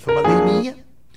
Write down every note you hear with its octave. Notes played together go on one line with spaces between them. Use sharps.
A#4
F2 F3 A#3 D4 G#4